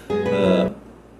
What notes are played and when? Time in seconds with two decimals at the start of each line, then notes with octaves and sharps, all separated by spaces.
0.10 G#3 B3 G#4
0.26 B2 B4
0.43 F#3 C#4 E4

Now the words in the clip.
uh,